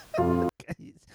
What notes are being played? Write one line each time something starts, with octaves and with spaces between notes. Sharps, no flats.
F2 F4